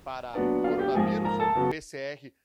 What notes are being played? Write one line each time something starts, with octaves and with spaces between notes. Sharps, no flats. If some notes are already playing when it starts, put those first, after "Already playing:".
A#2 F#3 B3 D4
F4 F5
G4 G5
G#2 F3 A#3 G#4 G#5
A#4 A#5
A4 A5
C#3 F#3 B3